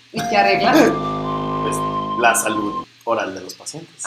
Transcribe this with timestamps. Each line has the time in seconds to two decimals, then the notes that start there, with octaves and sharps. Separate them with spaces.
0.16 F#1 F5
0.54 G#1
0.79 D6
1.23 C6
2.54 E1